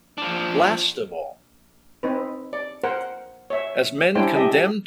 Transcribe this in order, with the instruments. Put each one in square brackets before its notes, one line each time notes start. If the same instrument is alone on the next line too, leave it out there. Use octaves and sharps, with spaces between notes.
[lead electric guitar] F3 D4
[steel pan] C4 D#4 B4
D5
A#4 C5 F#5
C#5 E5
G3 C#4 D4 E4 C5 G5
G4 A4 D#5 E5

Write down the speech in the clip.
last of all as men condemned